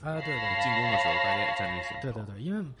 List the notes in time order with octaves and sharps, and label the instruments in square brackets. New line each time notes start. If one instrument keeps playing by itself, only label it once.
[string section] C#5 F5 A5 B5 A#6 C7